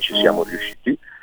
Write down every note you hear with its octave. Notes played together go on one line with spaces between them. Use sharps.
G#3 D#4 G#4